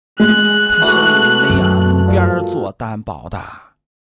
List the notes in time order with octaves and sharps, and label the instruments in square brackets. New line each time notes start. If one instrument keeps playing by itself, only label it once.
[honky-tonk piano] G#3 [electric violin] F#6
[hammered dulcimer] B2 E3 A3
[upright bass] F#2
[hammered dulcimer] A#2